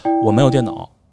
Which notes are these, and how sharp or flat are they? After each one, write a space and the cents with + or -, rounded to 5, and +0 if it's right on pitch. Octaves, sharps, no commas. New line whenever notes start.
E4 +0 D5 +0 G5 +0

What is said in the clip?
我没有电脑。